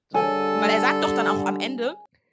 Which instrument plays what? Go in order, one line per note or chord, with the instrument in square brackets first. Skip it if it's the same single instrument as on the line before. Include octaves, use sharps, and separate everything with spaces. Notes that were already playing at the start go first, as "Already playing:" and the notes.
[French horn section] D3 G3 [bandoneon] A4 [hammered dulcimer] G#5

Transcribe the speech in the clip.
So. Weil Ja. er sagt doch dann auch am Ende,